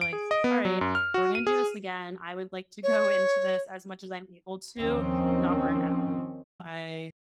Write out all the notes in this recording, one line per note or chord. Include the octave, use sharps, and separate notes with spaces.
D7
G#4
D#5
B3
F#3
F#2
F6
F#4
D#7
G#4
C#5
D#2 D#3 F3 C4 C#4